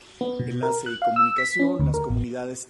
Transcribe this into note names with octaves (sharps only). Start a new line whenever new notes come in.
B3
B2
A#4
F#6
F5
E6
B6
C#4
D2
A#4
A1